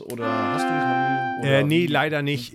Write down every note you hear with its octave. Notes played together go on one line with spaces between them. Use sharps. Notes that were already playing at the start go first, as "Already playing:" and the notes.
C4 D4 F4
G5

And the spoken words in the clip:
Oder hast du einen Kamin? Oder Äh, nee, leider nicht.